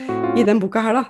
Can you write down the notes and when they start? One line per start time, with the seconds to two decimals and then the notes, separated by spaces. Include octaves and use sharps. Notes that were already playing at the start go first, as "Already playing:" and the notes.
Already playing: C4
0.09 A2 F#4
0.23 C#4 F4